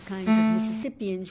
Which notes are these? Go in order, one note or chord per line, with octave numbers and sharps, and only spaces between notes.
A3